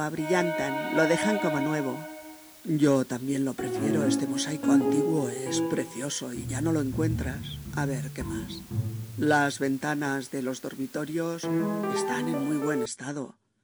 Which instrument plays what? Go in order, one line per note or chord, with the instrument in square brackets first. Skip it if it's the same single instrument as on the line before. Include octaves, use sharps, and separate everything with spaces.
[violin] D#4 F#5
[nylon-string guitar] F#4
A2
C#4
C#4
G#4
G4
E3
[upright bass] D#1
A#2
D#2
D2
D3
E4
F#3
A2
[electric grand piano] E3
G#3
G4
A5
B3
D5
A4